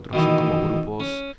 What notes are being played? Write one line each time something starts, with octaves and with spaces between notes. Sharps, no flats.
B2 D#3 E3
C#4